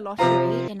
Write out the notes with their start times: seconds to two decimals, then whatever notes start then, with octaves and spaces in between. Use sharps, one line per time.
0.19 C3 F3 C4 F4 A#5